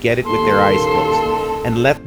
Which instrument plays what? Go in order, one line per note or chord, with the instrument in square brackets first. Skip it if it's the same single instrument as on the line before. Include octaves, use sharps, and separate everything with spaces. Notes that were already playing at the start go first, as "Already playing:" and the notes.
[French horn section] D#2 A#3 [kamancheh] A4 [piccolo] C6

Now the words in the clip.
get it with their eyes closed and let